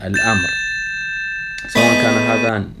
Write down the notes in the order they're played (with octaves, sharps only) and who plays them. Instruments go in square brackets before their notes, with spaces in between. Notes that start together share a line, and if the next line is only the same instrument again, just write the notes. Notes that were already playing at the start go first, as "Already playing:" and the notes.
[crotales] G6 A6 E7
[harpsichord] G#3 A3 B3 [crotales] B6 D#7